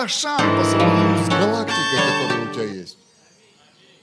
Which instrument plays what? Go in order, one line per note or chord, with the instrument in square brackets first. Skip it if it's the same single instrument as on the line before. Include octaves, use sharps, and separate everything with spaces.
[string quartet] G#2 D#3 E3 [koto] D4 A4 C5
[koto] F3 G3
C#4 F#4 A4
[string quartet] A5 C#6 G6
[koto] D3 G3 C#5
G4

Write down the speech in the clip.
Ашан по сравнению с галактикой, которая у тебя есть?